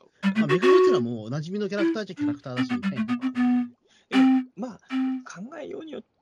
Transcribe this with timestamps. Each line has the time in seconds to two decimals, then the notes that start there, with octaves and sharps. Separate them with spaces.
0.23 G3
0.36 A3
0.49 F#4
0.62 F#4
1.78 E4
2.18 D4
2.57 C4
2.70 B3
2.83 G3
2.96 A3
3.08 B3
3.22 C4
3.35 B3
4.13 C4
4.91 C4